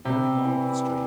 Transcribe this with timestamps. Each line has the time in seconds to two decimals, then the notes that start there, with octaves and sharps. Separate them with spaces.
0.05 C3 G3
0.45 E3
0.84 E3